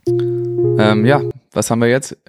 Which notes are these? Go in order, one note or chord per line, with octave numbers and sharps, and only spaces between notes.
B2 F4
F4
B2 G#4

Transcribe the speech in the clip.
Ähm, ja, was haben wir jetzt?